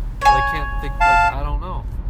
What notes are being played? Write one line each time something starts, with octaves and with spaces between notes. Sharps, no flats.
C#5 G#5
F5 A5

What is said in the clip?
but I can't think like I don't know.